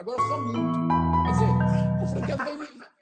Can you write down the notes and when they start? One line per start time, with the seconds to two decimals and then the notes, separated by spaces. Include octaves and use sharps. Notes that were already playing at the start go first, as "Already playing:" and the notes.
0.18 A2 C#6
0.54 E3 B3 E4
0.90 E2 B5
1.13 B5
1.25 B2 F#3
1.38 A5
1.61 D#3